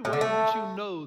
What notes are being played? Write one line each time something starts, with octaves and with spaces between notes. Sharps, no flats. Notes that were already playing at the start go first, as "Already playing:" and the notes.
A2
D3
A3